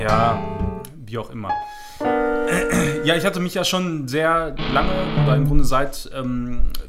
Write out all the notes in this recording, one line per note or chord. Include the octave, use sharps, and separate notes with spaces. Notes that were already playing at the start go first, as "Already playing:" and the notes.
F#1 E2 G2 A3 G4 G#4
F#3 B3
G#5
B3 D4 A#4
D#3 A3 B3
D3